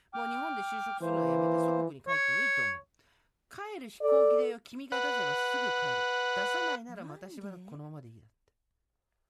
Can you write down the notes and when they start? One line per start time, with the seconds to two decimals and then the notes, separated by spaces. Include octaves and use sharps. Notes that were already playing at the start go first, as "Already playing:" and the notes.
0.14 G5 D6 F6
1.02 E3 A#3 C5
2.08 C#5
4.02 A4 D5
4.92 B4 F#5